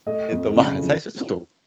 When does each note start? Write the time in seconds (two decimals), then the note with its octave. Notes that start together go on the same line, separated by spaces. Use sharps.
0.06 A3 D#5
0.32 F2
0.56 C#3
0.82 F3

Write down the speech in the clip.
えっと、まあ、最初ちょっと